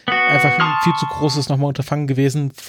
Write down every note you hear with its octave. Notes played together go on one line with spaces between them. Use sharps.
B3 F#4
A5 C6 C#6 D#6 F6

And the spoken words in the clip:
einfach ein viel zu großes nochmal Unterfangen gewesen